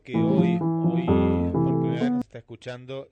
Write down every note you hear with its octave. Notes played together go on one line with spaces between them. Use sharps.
A2 E3
G3
F3
E3
F3
F2 G3
A3
C3 E3
A3
B3